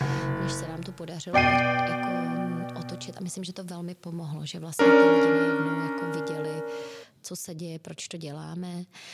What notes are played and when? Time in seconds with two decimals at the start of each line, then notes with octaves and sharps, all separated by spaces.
0.01 F#1
1.33 B2 D5 G5 C7 D#7
4.79 C#4 D4 A#4